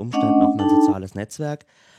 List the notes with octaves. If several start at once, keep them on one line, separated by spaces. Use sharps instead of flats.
A3 C#4 D4 D#5 F#5
D4 D#4 A4 G5 A5